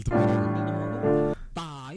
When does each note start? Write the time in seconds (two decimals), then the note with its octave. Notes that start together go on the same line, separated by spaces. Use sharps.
0.11 A2 G3 D4 F4
1.03 D3 A3 D4 F4